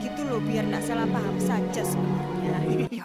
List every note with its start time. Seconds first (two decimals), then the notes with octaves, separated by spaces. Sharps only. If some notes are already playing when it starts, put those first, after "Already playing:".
Already playing: D3 G#3 D4 D#5 F#5
0.26 B4 D#5
0.61 A#4 D5
0.96 D3 F#3 A#3 G#4 B4
1.31 F#4 A#4
1.67 F4 G#4
2.02 F#4
2.37 D#3 A#3 D#4 F#4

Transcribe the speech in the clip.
gitu loh biar nggak salah paham saja sebenarnya. Ya